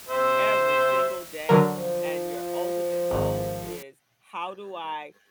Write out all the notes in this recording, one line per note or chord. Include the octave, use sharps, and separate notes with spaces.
C5 E5
D3 F#3 A#4
F3
G#1